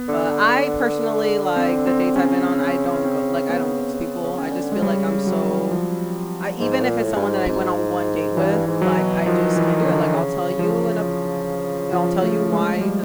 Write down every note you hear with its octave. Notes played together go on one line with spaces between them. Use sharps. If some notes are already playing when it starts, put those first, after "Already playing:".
Already playing: B3
D3
C4
C4
C#3 C#4
C#4
C4
B3
C#3
C#3
C#4
D3
G#3
C#3 G3
F#3
F3
G#2
A#2
A2
G2
G#2
G#2
G2 E3
G#2
F#3
B2
D#3 F3
E3
D3
C#3
F3
F3
A3
G#3
G3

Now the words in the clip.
But I personally like the dates I've been on. I don't go like I don't ghost people. I just feel like I'm so. I even if it's someone that I went on one date with, like I just can't do it. Like I'll tell you in a, I'll tell you why the